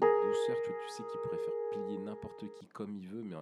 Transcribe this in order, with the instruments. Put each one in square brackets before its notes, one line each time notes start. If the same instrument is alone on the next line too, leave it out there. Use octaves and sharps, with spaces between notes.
[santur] G#4 A#4